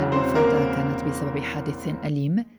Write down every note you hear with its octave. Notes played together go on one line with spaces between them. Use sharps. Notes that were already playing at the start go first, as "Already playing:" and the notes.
Already playing: E1 E2 C#3 F#3
C4 C5
A#3 A#4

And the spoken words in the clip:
الوفاة كانت بسبب حادث أليم